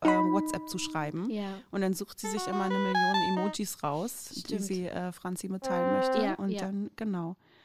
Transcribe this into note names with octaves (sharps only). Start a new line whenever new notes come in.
D#4 B5
A4
F#4
F#4
B4
G#5
A5
D#4
C4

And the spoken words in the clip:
äh, WhatsApp zu schreiben. Ja. Und dann sucht sie sich immer eine Million Emojis raus, Stimmt. die sie äh, Franzi mitteilen möchte. Ja, und dann, genau.